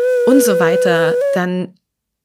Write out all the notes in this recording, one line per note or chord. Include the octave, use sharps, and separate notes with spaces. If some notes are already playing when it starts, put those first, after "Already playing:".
Already playing: B4
C#5